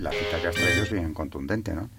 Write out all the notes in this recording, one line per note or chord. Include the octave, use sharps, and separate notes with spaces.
F2 G#4 C5 D#5
A2 C4 D5 G6 A#6